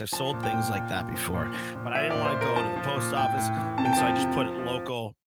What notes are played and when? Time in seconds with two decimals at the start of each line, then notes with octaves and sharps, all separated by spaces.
0.12 F3 A5
0.33 A#2
0.43 G5
0.53 A#2
0.73 A#2
0.93 A#2
1.14 F3
1.34 A#2
1.54 F3
1.75 A#2
1.94 F3 E5
2.10 A#2 D5
2.25 C5
2.35 A#2
2.41 A#4
2.56 F3 A5
2.76 F3
2.96 A#2
3.16 A2 G5
3.37 A2
3.57 E3
3.78 C3 A5
3.85 G5
3.93 F3 A5
4.18 C3
4.38 F3
4.58 F3